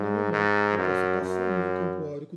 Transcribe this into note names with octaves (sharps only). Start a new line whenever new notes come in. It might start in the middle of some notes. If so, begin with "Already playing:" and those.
Already playing: G#2
G#2
F#2
F#2